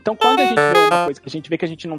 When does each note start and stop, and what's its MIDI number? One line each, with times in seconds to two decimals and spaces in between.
0.21 0.34 69
0.37 0.50 66
0.57 0.70 50
0.74 0.88 68
0.91 1.05 53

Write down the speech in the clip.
Então, quando a gente vê alguma coisa que a gente vê que a gente não